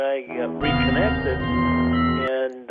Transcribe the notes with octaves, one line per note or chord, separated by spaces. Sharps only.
E2
D1 D#2 C3 B3 F5 D#6 F6 A#6
F#2 G6
F#1 E2 B2 C6
E6 B6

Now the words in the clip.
I uh, reconnected, and